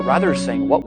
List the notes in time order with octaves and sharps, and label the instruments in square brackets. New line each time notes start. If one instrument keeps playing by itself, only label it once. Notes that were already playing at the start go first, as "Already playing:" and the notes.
Already playing: [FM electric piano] F#3 C#4 [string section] C#5
[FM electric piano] F#3
B2
C#4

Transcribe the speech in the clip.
rather saying what